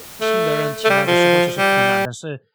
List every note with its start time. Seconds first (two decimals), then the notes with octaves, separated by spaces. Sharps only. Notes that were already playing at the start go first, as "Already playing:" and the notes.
0.21 A3
0.85 A3
0.90 G3
1.07 F3
1.58 G3